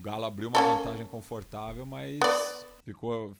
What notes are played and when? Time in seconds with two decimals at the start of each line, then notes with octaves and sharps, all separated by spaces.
0.55 A#3 C#4 A4
2.21 B3 D5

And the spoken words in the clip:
Galo abriu uma vantagem confortável, mas ficou,